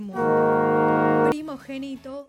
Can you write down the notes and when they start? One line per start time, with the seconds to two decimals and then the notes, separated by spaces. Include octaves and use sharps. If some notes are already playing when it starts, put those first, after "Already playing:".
0.14 G#2 D#3 A#3 F#4 A#4